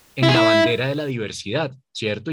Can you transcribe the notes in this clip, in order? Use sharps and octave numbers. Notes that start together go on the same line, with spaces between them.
E4
G#4
E4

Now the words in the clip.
en la bandera de la diversidad, ¿cierto?